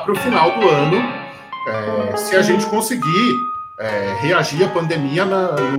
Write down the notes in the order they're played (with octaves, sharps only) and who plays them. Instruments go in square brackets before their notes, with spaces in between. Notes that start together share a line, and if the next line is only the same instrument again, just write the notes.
[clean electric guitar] C#2 F#2 C#3 F3 C#4 A5
A4 B4 C#5 D5 G5
A#4 C5 E5 G5 B5
G3 A#3 C4 C#4
F3 G#3 A#3 D#4 A4 D5
C#3 F3
[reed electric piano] C6
D6
A3
D#5
G#4
G#3
A4
[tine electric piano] D#6
[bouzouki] A#2 A#3
D3 G#4
F#3
F4
G3 C4 E4 B4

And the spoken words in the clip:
para o final do ano, é, se a gente conseguir é, reagir à pandemia na, no